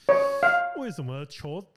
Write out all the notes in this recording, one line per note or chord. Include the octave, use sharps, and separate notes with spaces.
C#5
F5